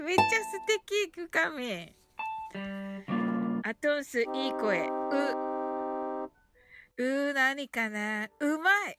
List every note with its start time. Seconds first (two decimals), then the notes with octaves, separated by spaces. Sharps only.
0.18 A5
2.19 A5
2.55 G3
3.08 C#3 G3 A#3 F4
4.25 C4 D#4 G4